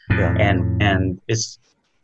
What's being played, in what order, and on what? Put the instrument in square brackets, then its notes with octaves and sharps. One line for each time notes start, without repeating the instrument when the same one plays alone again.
[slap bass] F2 A2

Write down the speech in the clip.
Yeah. And and it's,